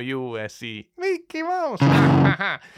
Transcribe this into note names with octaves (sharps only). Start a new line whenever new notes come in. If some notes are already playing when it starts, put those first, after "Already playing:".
F#2 C#3 E3